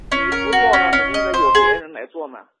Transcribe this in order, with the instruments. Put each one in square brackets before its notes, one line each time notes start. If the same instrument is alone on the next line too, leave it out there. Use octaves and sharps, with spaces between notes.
[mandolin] C#4
A#4
F#4
C#4
C#4
D#5
C5
G#4